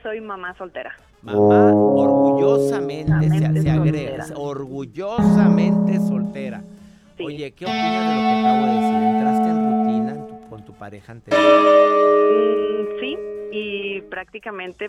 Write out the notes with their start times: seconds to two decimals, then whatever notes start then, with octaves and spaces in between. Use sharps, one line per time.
1.28 G#2
1.87 C#3
3.07 D#3
3.66 D#3
5.18 F3 G#3
7.66 A3 F#5
11.31 G#3 D#4 D5